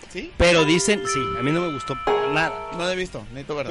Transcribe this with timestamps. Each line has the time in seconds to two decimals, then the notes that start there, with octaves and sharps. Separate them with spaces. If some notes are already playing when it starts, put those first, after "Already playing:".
0.58 G4 F5 B5 A6 G7
1.05 E6 A6 D7
2.07 G#4 A#4 E5 A5 C#6